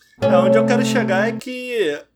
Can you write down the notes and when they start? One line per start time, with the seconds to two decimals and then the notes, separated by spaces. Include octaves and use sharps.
0.22 C3 A3 C#4